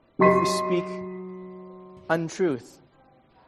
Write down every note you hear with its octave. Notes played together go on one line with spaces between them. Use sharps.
F#3 D#5 C6 B6 D#7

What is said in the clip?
if we speak untruth.